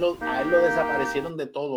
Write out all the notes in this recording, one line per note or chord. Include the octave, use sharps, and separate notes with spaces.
A#3 D#4 G4